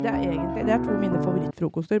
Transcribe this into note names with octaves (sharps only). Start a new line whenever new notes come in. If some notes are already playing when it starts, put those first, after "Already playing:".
Already playing: C#3
C#2
E4
B2
D4
D3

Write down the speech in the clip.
det er egentlig Det er to mine favorittfrokoster,